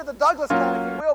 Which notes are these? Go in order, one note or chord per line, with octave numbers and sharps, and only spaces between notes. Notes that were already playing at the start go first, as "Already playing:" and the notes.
F#3 A#3 C#4 F4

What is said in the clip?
of the Douglas clan, if you will,